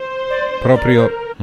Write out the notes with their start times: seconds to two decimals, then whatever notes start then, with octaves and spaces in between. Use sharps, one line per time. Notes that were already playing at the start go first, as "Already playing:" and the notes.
Already playing: C5
0.30 D5
0.75 A#4 D5
0.98 C5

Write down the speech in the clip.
proprio